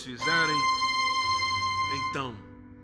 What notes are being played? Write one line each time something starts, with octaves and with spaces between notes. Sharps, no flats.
C6 C7